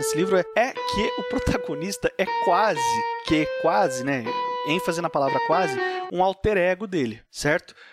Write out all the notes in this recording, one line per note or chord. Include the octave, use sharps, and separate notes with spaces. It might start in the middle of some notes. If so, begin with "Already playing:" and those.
Already playing: A4
B4
A#4
A#4
C5
B4
A#4
G4
F#4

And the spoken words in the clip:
desse livro é, é que o protagonista é quase, que quase, né, ênfase na palavra quase, um alter ego dele, certo?